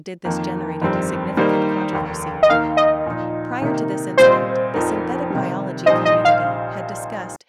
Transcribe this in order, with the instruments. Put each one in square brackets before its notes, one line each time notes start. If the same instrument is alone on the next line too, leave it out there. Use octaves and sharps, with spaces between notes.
[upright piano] F2 D#3 A#3 D#4
G1 F2 D#3 G3 C4
D#3 G3 A#3 D#4 C5
F1 D#2 D#3
[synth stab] D#5
[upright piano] D#2 D#3 A#3 D#4 A#4 [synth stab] F5
[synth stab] D#5
[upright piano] A#2 F3 D#4
C3 D#3 A#3 D#4 A#4
[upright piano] A#2 G3 C4 F4 D#5 [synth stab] C5
[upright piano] F1 F2 F3 D#4 A#4
C3 D#3 G3
[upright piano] A#1 A#2 G3 D#4 C5 [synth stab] D#5
[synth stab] D#5
F5